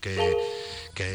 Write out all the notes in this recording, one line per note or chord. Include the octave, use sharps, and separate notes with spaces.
G#4 A#4 F5 A5 G7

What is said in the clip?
que, que